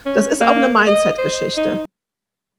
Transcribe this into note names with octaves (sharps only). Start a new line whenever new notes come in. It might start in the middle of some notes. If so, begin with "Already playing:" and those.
C#4
A#3
D#5
C5
D#4